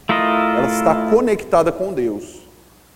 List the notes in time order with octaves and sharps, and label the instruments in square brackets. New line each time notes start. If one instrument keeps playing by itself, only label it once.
[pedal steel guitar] A3 E4 F4 A#4 D#5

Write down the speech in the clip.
Ela está conectada com Deus.